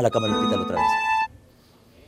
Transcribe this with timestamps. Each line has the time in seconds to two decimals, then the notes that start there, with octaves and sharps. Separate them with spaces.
0.12 D#6
0.27 A3 B3
0.76 G#5 A5 B5